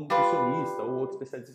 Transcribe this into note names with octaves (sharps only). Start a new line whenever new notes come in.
G3 F4 B4